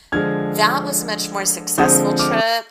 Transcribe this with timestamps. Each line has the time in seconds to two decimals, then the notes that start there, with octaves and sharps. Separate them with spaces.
0.12 D3 F3 G#3 F6 G#6
1.78 D3 F3 G#3 C4 D#6 G6
2.19 D6 F6